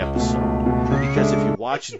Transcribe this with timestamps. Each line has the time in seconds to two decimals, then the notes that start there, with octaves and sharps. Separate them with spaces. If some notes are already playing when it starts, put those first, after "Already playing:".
Already playing: C#2
0.16 B2 A3
0.41 C#2
0.66 B2 A3
0.91 C#3
1.16 G#3 D4 A4 E5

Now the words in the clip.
episode. Because if you watch